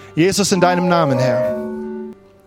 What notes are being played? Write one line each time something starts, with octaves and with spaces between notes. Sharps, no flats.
C4 A5
C#5 G#5
A#3 D4 B4 C5 D#5 C#6
A3 F#4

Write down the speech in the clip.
Jesus in deinem Namen, Herr.